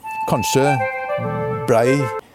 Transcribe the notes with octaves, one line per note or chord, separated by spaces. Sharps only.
A5
A5
A5
G5
C5
C5
D5
A4
C5
A4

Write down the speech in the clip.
kanskje blei